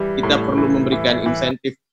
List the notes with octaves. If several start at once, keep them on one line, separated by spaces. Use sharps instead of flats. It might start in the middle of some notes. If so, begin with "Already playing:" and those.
Already playing: E3 G3
A2
E3
E3
E3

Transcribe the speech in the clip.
kita perlu memberikan insentif